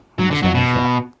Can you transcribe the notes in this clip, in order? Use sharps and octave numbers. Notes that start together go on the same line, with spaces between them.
F#3
D3
F#3
B2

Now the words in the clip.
我们想一想，